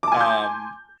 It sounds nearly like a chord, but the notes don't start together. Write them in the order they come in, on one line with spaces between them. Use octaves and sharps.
D6 A5 G#5 C6 G6